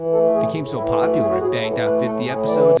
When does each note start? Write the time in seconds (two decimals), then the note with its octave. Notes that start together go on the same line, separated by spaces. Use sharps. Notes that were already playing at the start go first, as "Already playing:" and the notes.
Already playing: E3
0.12 A3 A4
0.34 A2 G#4
0.55 A2
0.76 E3 E4
0.98 A3 F#4
1.19 A2 G#4
1.30 F#4
1.41 A2 G#4
1.61 E3 A4
1.83 A3 B4
2.04 A2 A4
2.26 A2 G#4
2.47 E3 D5